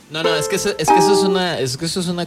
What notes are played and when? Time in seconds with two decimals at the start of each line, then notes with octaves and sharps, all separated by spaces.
0.24 A4 C5
0.88 D#4 G4 G#5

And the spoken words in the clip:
No, no, es que eso, es que eso es una, es que eso es una